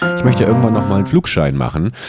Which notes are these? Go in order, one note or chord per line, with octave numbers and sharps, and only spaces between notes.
F3 F6
G2
A#3
C3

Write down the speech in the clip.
ich möchte irgendwann nochmal einen Flugschein machen,